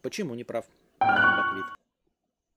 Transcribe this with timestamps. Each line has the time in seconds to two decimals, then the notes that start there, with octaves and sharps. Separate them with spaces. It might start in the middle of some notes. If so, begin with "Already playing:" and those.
1.01 G5
1.09 F6
1.16 F#6
1.24 C#6